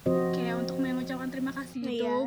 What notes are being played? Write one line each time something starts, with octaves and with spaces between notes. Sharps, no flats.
F3 C4 F#4 C5 D#5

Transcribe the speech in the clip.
kayak untuk mengucapkan terima kasih gitu Iya.